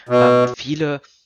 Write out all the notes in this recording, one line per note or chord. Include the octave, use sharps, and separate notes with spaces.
B2